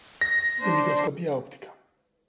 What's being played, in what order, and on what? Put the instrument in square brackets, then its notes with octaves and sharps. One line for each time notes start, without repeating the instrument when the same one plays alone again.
[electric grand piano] A#6
[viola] D4 C5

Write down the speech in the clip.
de microscopía óptica.